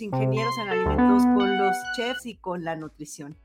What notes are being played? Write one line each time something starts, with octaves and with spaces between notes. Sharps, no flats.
C3
C6
A4
D2
B3
F#5
F#6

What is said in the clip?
ingenieros en alimentos con los chefs y con la nutrición.